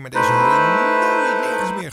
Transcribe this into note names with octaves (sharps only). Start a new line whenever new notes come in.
A3 D#4 E4 B4 C5